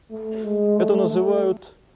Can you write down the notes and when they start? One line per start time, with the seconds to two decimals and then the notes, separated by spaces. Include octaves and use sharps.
0.10 A3
0.43 G#3
0.76 A3
1.10 A3